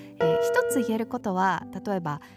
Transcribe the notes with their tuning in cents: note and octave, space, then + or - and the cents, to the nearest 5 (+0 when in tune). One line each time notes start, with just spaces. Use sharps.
A#4 +30 E5 +25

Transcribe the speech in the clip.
えー、一つ言えることは例えば